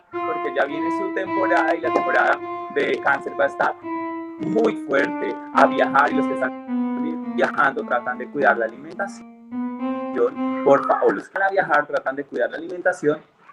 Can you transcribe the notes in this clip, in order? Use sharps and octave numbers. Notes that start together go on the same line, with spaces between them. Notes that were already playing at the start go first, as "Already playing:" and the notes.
F4
E4
E4
F4
F4
F4
F4
E4
D#4
D4
C4
C4
B3
A#3
A3
G#3
A#3
B3
C4
C4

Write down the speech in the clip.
porque ya viene su temporada y la temporada de cáncer va a estar muy fuerte a viajar y los que están viajando tratan de cuidar la alimentación por favor, los que van a viajar tratan de cuidar la alimentación